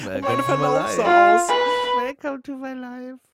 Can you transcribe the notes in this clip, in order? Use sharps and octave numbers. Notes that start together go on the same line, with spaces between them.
C#5
F4
B4